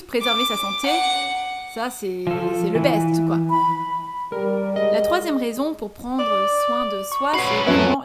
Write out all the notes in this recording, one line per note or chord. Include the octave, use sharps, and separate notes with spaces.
D6
F#5
F3 A4
E3
B5
G3 A#4
G#3 D#5
D5
C#6
C#4 F#4 B4 C7
F2 F#3 C#4 E4 A4 B4